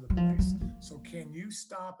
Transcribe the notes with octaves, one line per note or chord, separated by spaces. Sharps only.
F#3
F3
F#3
A#3